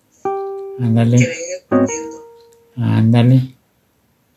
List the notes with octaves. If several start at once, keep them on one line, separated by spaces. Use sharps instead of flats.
G4
G#2 B3 C4 F#4 C#5 D#5
A#4